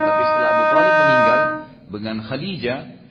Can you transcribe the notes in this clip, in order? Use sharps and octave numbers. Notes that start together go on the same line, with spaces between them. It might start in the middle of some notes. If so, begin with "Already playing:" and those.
Already playing: D#4
D#4